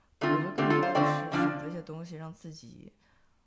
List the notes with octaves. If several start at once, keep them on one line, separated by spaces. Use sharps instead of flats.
D3 A3 C4 F4
D3 A3 C4 F4 G4
F4 A4
C5 F5
D3 A3 C4 F4 D5 G5
D3 F3 D4 F4